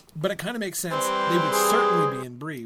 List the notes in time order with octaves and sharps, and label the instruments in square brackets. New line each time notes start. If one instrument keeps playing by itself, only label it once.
[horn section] E3 G3 C4 [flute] C6
[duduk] G#4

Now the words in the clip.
but it kind of makes sense. They would certainly be in Bree.